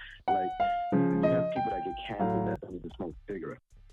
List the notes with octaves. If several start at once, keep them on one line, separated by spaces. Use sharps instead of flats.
F#5
F5
C#3 F3
D#5
G5
A2 F#3 F5